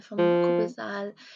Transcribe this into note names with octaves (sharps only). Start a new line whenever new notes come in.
F3